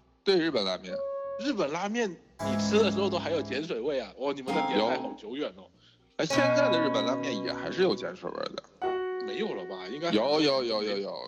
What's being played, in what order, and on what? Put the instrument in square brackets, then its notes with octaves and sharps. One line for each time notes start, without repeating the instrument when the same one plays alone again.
[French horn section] C#5
[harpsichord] C#2 G#2 E3 E4 G#5
[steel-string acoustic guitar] D2 C4 D#4 A4 F5 G#5
[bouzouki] B2 C#4
[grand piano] F#4 F#5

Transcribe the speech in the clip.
对日本拉面，日本拉面你吃的时候都还有碱水味啊！哦，你们的年代好久远哦。哎，现在的日本拉面也还是有碱水味的。没有了吧？应该有有有有有